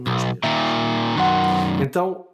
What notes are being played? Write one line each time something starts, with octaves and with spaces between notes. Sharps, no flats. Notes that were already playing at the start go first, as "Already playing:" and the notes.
B1
A#2 D#3 E5
F#2 D#3 F#5 C6 F#6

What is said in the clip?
nós mesmos. Então,